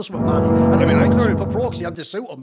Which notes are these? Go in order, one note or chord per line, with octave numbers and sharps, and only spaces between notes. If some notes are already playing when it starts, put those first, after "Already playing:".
F#1 C#2 F#2 A2 E3 A#3